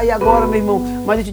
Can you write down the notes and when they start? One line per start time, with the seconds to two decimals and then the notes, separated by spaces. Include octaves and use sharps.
0.21 B2 G#4 B4
0.65 B3